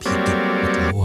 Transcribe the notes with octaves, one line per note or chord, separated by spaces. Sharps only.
F#3 G3 A#3 C4 C#5 D5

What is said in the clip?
hidup gitu loh